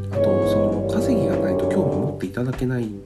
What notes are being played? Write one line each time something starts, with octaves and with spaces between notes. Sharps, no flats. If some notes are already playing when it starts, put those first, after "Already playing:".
G#2 E3 G#3 B3 C#5
G#2 E3 G3 A#3 C#5
F#2 D3 G3